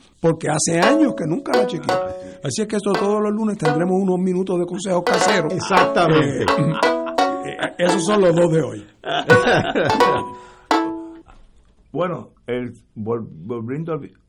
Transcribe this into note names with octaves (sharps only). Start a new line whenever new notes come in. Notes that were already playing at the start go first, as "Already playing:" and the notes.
A3 C#4
B3
F#3
A3
B3
B3
A3
F#3
A3
A3 C#4
A3 C#4
B3 E4
C#4 F#4
E4 A4
F#4 B4
A4
F#4 B4
E4 A4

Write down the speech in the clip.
porque hace años que nunca la chequeó. Ah, así. es que esto todos los lunes tendremos unos minutos de consejos caseros. Exactamente. Eh, eh, esos son los dos de hoy. bueno, el, volviendo